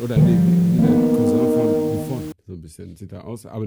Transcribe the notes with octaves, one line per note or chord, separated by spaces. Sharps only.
D#3 F3 G3
D#3 A#3 B3